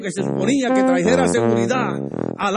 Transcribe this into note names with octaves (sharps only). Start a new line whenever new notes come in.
C#2
C4
F2
A#2
C#2
E1